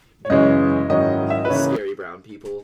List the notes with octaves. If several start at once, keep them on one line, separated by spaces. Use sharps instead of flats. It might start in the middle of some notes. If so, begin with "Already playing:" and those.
C#5
F#2 C#3 E3 G#3 C#4 D#5
G#2 D#3 F#3 C#4 E4 D#5
E5
D#5
B4
C#3 E3 A#3 D#4 C#5